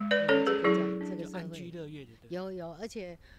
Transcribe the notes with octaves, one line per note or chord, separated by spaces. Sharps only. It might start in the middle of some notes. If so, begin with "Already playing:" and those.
Already playing: G#3
B4 D5
C#4 A4 C#5
G#4 B4
F#3 E4 G#4
D4